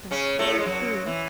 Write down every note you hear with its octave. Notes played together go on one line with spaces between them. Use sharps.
C#3 C#4
A2 A3
G#3
F#2 F#3
E3